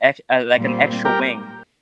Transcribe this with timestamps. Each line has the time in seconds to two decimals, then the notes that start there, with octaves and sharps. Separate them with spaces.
0.57 A#2 G3 C4
1.05 G4 A#4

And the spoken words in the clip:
uh, like an extra wing